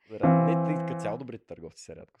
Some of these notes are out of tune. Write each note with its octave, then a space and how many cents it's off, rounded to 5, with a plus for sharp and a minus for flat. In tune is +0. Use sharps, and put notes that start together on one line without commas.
E3 +15 C4 +15 F5 +0